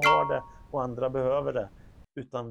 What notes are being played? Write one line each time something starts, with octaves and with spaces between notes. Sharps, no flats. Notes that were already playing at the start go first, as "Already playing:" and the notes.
A#5 C#6 F6 C7 D7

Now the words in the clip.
har det och andra behöver det. Utan